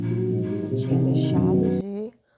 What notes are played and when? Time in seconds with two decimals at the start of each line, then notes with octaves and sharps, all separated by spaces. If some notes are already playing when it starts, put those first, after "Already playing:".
Already playing: A#1
0.10 F#3
0.31 G#2
0.51 G3
0.71 C3
0.91 C2
1.11 D#3
1.31 F#2
1.51 B3